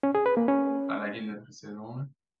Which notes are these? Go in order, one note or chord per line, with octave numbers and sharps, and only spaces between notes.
C#4
G#4
B4
A#3
C#4